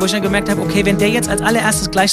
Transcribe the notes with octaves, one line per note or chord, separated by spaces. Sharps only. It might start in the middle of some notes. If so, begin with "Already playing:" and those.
Already playing: E4 G#4
D#3 A3
E3
G#3
G#4
D#4